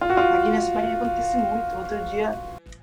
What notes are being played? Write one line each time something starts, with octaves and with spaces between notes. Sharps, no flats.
F4
F#4
F4